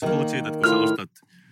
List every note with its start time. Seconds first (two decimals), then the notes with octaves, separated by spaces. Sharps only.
0.02 D#3 A#3
0.64 A2 F4 F6